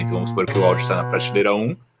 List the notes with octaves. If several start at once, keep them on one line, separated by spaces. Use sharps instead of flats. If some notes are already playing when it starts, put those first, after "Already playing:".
Already playing: A#2
C#3
B2